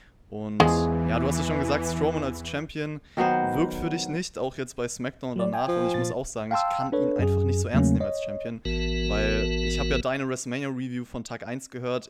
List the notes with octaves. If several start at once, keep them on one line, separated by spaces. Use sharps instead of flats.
E2 E3 F3 G#3 G#4
D#3 F#3 B3 C5
F#3 D5
G5 G#5
F3
A#2 A6
F5 G5 A5 C6 E6
D4 A4 B4 C#5
F#2 G#4
E2 C#3 F#3 A3 A#3 C#4
C#5 D#5
A1 E3 B3 F#4 A#4